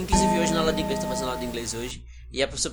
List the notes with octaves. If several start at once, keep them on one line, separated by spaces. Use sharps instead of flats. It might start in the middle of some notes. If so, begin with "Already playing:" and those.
E2 G3 D#5 A5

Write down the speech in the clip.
inclusive, hoje na aula de inglês, tá fazendo aula de inglês hoje, e a professora